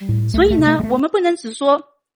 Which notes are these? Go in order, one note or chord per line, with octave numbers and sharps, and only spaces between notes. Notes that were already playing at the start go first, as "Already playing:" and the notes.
Already playing: G3
A2
C2 A3
A3
C3
A3
G#3
A3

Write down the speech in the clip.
所以呢，我们不能只说